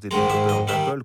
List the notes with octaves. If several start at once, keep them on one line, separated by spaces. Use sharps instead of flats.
A#1 G#2 D#3 G#3 A#5
E5
D#5
D#3 G3 E5